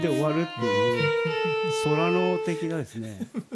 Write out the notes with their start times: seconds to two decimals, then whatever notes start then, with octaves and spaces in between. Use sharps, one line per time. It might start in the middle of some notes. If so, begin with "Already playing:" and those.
Already playing: D#4
0.27 F4
0.60 B4
0.95 A#4
1.28 A4